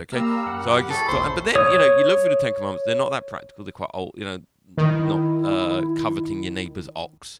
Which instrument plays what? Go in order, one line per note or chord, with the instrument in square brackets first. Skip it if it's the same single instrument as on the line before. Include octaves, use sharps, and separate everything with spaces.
[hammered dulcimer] G3 A#4 F5 [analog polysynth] A#3 A#5 E6
[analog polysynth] F#2 F#5
[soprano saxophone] G4
[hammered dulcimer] E4 C#5 [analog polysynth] G#4 B5 [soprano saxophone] A4
[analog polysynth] A#1 D#2 [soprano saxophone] C5
[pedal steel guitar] C#5 D#6
[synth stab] D#3 [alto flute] E4